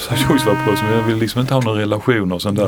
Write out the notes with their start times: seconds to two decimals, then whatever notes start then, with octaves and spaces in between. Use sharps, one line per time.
0.12 C3 D#4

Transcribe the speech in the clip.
jag också var proffs men jag ville liksom inte ha några relationer och sånt där.